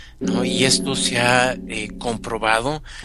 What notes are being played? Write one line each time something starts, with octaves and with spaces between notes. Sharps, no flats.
F#3 A3 C4 C#4 G4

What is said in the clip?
¿no? Y esto se ha eh, comprobado